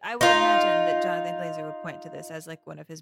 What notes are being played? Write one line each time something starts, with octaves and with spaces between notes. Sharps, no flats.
D#4 F4